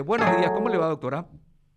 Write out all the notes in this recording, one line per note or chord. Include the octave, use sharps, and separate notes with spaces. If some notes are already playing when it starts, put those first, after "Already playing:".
F#3 A3 G#4 A4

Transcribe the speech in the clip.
Buenos días, ¿cómo le va doctora?